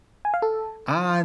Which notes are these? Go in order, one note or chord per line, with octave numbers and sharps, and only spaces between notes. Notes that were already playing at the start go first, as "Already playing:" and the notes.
G#5
F5
A4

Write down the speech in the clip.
Ah,